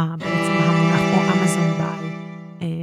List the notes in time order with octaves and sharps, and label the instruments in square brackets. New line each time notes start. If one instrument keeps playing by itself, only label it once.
[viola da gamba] E3 G3 D5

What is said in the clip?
בעצם המונח, או אמזון ביי,